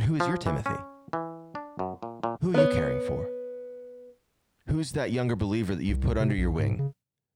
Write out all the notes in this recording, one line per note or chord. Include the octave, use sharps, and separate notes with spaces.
F3
E3
C#4
E3
D4
F#2
A#2
A#2
B3 C#5
C2
C3
B1
G#2
C#3